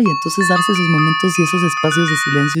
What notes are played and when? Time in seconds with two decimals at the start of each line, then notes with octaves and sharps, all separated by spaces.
0.06 C#6
0.41 A6
0.56 D#6
0.76 D7
0.98 D#6
1.35 D#7
1.77 D#6
1.92 F#6
2.08 A#6